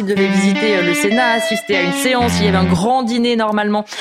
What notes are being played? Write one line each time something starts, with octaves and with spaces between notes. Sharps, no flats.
G3
D4
E5
C#4
F2